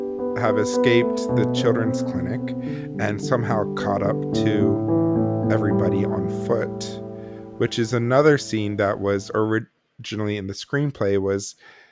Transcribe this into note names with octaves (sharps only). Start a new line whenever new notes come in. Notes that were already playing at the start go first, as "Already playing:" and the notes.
Already playing: B3 D4 G4
B3
B3
B3
A3
B2
C4
C4
B2
C4
D3
G3
D3
G3
B3
D3
A2
A2
E3
A2
A2
G3